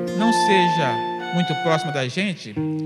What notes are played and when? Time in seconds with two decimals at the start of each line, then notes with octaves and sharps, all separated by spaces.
0.20 A5
1.20 F#5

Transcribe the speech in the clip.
não seja muito próxima da gente,